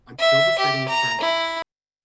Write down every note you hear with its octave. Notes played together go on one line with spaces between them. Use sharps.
E5
G4
A#5
E4